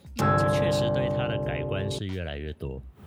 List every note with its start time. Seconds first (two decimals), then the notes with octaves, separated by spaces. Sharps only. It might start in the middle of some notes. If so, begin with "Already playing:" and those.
0.19 G1 C2 E6 G#6